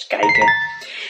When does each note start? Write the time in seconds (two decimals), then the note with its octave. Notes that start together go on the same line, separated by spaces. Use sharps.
0.23 A#5
0.29 C7
0.35 B6
0.42 A#5
0.48 A6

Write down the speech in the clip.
te kijken.